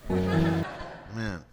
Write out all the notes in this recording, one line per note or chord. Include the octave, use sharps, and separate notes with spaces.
F#2
E3